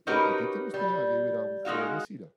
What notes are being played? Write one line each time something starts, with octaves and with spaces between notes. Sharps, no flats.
C#4 D#4 F#4 G4 A#4 B4
G3
G#3 D#4 F#4 F5